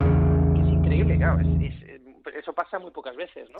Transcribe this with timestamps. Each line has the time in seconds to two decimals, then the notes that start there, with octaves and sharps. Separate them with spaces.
0.01 A#1 E2 C#3